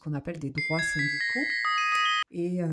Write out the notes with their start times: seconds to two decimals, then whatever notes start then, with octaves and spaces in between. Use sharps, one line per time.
0.58 C7
0.79 G#6
0.99 B6
1.20 A#6
1.50 A#6
1.65 D#6
1.78 D#7
1.92 D#6
2.05 G7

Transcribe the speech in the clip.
qu'on appelle des droits syndicaux, et